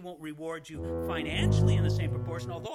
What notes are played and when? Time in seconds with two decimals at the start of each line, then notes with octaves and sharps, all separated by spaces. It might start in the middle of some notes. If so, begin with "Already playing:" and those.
0.76 E2
1.34 G#1
1.99 B2